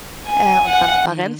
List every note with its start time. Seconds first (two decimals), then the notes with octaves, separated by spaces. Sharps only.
0.25 G#5
0.68 F#5